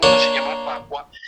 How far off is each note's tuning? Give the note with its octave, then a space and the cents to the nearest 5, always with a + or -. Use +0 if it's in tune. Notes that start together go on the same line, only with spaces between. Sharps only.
A#3 +10 D4 +0 C#5 +0